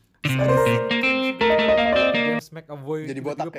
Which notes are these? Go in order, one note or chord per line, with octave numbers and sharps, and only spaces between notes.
D3
C3
D5
C5
A#4
A#2
A#3
C4
A3 A#4
D#5
A3
D#5
A#3 F5
D#5
D5
C4 D#5
A#3